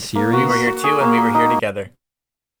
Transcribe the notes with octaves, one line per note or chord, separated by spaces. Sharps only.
A#3
F#4
F#4
F#4
G#4
A#3
A#3
D#4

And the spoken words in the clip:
series? We were here too, and we were here together.